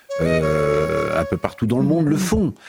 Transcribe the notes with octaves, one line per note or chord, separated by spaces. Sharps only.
C#5
D#5
C#5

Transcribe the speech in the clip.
euh, un peu partout dans le monde le font.